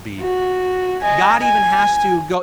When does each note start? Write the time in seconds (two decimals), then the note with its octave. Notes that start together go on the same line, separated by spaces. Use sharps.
0.21 F#4
1.02 D#5 G#5
1.40 G#5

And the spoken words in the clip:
be. God even has to go,